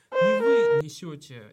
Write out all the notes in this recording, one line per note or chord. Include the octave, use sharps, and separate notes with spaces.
C5
A#4